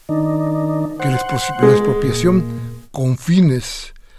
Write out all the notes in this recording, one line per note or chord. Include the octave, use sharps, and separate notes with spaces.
D#3 D4 D#4
C5 F#5
G#3
A#2